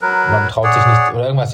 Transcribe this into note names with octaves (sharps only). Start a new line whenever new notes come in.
F#3 A#4 B4
G#4 C#5 D5 F#5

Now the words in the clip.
man traut sich nicht oder irgendwas.